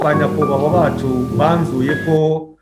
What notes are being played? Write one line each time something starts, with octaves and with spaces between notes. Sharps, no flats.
G#1 G2 D#3 F#3 A#3 C#6
D6
E1 E2 B2
A#1 G#2 F3 A#3
G#2 D#3 F#3 G#6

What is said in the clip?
ba nyakubahwa bacu banzuye ko